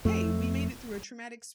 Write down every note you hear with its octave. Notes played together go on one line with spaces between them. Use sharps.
F2 A3